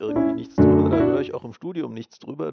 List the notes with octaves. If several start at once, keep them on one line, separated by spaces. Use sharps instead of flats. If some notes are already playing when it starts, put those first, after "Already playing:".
D4
C#4 E4
F#2 D3 F#3 A3 D4 F#4
E4
D4 F#4